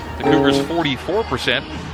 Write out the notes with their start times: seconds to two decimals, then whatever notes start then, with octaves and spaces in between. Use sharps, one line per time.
0.23 C#3 D#4 A4 G5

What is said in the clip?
The Cougars 44%.